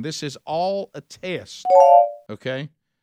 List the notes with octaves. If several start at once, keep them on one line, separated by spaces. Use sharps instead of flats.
F#5
C#5
A5
F5
D5